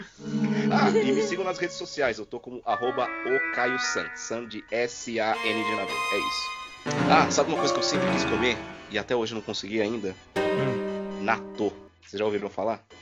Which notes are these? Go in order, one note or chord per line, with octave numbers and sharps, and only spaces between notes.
D3 G#3 A3 A#4 F#6
C#5 C#6
D5
C#4
E4
B4
E4
B3
A#4
A#3 C6
C6 D#6
B2 D3 D4
F#2 A#2 C#3 F3 C4 D4
D#4
F4 C#5 D5 G5 C#6 D6
C2 C3 F#3 C#5
D#2 C#3 E4 C#7 D#7
G3 D#4 C5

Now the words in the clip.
Ah, e me sigam nas redes sociais, eu tô como arroba okaiosan, san de S-A-N de navio, é isso. Ah, sabe uma coisa que eu sempre quis comer e até hoje não consegui ainda? Hum. Natô. Vocês já ouviram falar?